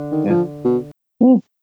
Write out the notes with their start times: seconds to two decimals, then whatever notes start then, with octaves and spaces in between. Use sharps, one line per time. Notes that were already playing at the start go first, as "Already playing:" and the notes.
Already playing: D3
0.12 D#3
0.29 F3
0.65 B2